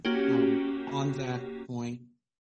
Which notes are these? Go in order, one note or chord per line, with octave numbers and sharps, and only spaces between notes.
A#3 C#4 F#4 G4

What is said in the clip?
um, on that point,